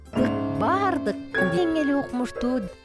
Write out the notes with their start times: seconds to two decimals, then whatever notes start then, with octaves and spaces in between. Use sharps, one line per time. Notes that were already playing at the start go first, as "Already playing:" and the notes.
0.13 A#1 G#2 C#4 E5
1.35 C3 F4 A4 C#5 G5 G#6
2.36 A#4 C5 D5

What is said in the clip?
баардык тең эле укмуштуу